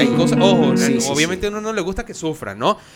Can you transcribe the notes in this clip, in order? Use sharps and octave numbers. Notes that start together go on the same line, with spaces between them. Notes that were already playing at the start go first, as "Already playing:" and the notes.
Already playing: A#3 B3
D3
A#3
F#3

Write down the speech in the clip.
Hay cosas, ojo, Sí, sí, obviamente a uno no le gusta que sufran, ¿no?